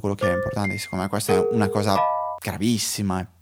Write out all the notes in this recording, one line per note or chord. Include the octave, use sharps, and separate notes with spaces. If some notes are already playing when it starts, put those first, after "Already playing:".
C5 D6 A6
C7
G#4 A#4 F#5
D#5 F5 A5 B5 D6